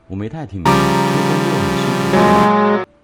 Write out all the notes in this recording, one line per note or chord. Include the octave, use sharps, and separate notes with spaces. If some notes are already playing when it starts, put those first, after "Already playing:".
C#3 F3 G3 A#5 D6
A#2 F#3 G#3